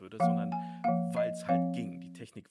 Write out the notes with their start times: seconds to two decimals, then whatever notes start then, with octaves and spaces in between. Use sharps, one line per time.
0.20 F3 A#3 F5
0.52 G#5
0.84 F3 A#3 F5
1.17 D#5
1.49 F3 C4 F5